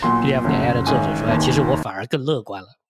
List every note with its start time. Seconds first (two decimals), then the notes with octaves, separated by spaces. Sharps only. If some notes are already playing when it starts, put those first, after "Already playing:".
0.02 B1 A#2 F#3 C6
0.44 F#1 F2 C#3 F#3
0.86 A1 G#2 D#3 G#5
1.28 F1 D#2 D#3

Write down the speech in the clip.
PDF 点 AI 的作者说，哎，其实我反而更乐观了